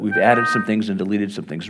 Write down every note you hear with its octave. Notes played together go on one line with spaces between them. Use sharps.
G5
C5
D#4